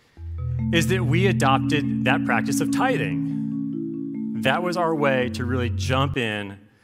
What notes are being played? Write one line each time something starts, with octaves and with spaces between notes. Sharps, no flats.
E2
B2
A3
B2
B2
A3
C#4
C#4
A3
C#4
A3
C#4
C#4
D#3
C#4
A3
C#4
E4
C#4
A3
A3
E4
E4
A3
F#2
F#2
F#2
C#3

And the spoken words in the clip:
is that we adopted that practice of tithing. That was our way to really jump in,